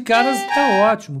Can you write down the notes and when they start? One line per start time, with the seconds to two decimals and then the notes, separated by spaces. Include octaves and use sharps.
0.13 G4
0.50 G5 G#5 A#5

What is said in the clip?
caras está ótimo,